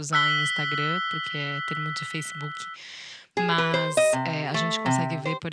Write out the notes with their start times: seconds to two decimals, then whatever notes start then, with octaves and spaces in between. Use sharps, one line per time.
0.13 E6 F#6 B6 G7
3.37 G#4
3.58 B4
3.74 C5
3.97 D#5
4.13 C3
4.54 A3
4.86 C3
5.25 C5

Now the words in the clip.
usar em Instagram, porque é termo de Facebook. Mas é, a gente consegue ver, por